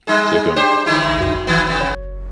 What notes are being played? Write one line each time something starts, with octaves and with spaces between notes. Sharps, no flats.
G3 D#4 G#4
D4 G4 C5
D3 G#3 E4
D#3 E3 B3
C3 B3